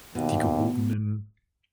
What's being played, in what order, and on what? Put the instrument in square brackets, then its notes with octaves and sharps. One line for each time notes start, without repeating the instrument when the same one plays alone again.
[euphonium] D#2 [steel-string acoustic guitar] B2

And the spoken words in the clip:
die gehobenen